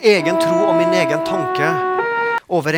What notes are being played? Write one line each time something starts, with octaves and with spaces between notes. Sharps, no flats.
E4
F#4
A#4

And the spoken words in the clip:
egen tro og min egen tanke over